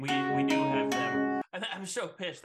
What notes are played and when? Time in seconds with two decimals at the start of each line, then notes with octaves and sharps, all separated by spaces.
0.08 C#3 F#4
0.29 G#3 C#4
0.50 C#3 D#4
0.71 G#3 C#4
0.92 C#3 F#4
1.12 G#3 C#4